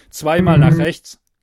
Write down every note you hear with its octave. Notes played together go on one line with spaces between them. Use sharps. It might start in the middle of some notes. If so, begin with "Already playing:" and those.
F#3
E3
D3
E3